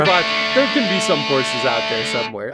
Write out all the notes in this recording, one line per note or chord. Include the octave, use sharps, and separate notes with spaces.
A3 D4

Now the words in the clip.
survive. There can be some horses out there somewhere.